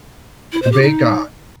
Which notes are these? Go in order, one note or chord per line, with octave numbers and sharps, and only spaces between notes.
E4
C5
G4
D#4